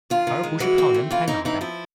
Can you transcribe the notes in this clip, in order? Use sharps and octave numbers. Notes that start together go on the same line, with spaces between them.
D#3 F4
D#3
G#3
E3 F#4
C4
A3
E3 F4
C4 D#4
E3 D#4
F3 E4